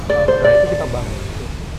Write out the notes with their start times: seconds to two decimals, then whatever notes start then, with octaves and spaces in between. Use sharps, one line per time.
0.10 D5
0.28 C5
0.44 D5